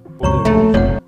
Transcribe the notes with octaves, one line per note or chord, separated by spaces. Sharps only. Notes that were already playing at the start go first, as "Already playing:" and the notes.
C#2 F#2 C3 C#5 A#5 C#6
A#1 A3 E5 A5 A#5
F1 B1 F2 C#5 F#5